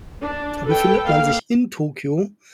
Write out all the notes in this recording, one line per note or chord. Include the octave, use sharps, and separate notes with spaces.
D4
A4 B4 G5
A#3 F5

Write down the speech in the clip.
Befindet man sich in Tokio,